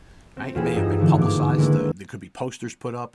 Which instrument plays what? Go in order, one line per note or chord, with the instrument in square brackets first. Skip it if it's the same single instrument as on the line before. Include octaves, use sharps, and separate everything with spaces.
[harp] C4
E2 F4 G4 G#4 B5 E7
G2 D#4 D#5 A#5 E6
G#2 D3 E3 F3 A#3 B3
D4 E4 D6
D3 D#3 G#3 A#3 E4 B4